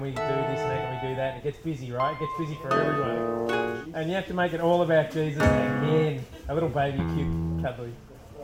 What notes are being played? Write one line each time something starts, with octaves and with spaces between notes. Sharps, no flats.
D#3 A4 E5 F#5 A5
C6
F1 A3 D#6
A#2
F#4 G#4
G#2 C#3 B3
E2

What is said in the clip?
we do this and how can we do that. And it gets busy, right? It gets busy for everyone. And you have to make it all about Jesus again. A little baby, cute, cuddly,